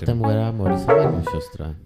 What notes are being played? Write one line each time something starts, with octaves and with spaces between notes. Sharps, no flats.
C#4
F#3 C#4 G4
D4 F4 A4 A#4 C#5 E5
C3 D#3 E3 B3
B4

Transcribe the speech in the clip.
Temuera Morrison ma jakąś siostrę.